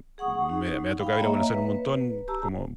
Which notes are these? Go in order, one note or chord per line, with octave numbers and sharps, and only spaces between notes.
G#4 F#5 C#6 D#6
D#4
F5 G5 B5
A#3 C#5 D#5 E5 A#5
B4
G4 A5 A#5 E6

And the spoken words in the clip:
me, me ha tocado ir a Buenos Aires un montón, como